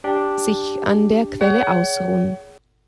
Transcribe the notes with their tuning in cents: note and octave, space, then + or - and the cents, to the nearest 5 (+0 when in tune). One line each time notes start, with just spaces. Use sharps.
D4 -5 G4 +0
G#4 +0 C#5 +30 F#5 +40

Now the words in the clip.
sich an der Quelle ausruhen.